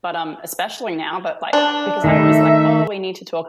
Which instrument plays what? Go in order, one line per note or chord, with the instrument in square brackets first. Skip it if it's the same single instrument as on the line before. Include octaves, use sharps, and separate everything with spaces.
[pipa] D4
[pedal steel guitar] D#3 A3 D#4 [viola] E5